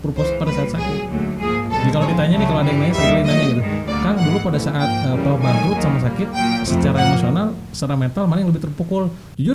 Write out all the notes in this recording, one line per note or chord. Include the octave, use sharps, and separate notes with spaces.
C#2 C#3 E3 C5
A#2 G3 A#3 B4
C2 A#2 F#3 G#4
D#2 D3 F#3 A3
G#2 F3 A#3 G#4
C2 B2 G#3 A4
A2 F3 G#3 C#5
C#2 C#3 F#3 A3
G2 E3 G3
D#2 D#3 G3 E5
A#2 F#3 A3 D#5
G2 D#3 G#3
D2 D3 G3 A#3 D5
G#2 E3 G#3 F#5
E2 C3 E3 A3
G#2 F3 A#3 G5
F#2 C#3 E3 G3 A#3
G#2 D#3 F#3 A3 G#5
D#2 D#3 F#3 A#3
A#2 G3 A#3
A#2 F#3 A#3 G5
F2 C3 F3 A3
A2 F3 A#3 F#5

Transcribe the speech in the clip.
proposal pada saat sakit. Ya kalau ditanya nih kalau ada yang nanya sering kali nanya gitu, Kang dulu pada saat eh, apa bangkrut sama sakit secara emosional, secara mental mana yang lebih terpukul? Jujur